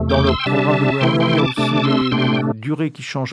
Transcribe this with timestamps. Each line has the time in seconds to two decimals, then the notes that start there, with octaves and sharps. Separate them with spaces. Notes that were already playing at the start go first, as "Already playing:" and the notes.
Already playing: E2 C3 A3
0.09 D6 G6
0.27 C6 E6
0.40 G5
0.46 C3 G3 D4 E5 A5
1.01 C3 E3 A3 E4 G5 C6
1.20 G5 C6
1.38 A5 D6
1.56 C3 A3 D4 A5 D6
1.84 C6 E6
2.11 C3 A3 D4 G5 C6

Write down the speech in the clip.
Dans leur programme de gouvernement, il y a aussi les, durées qui changent.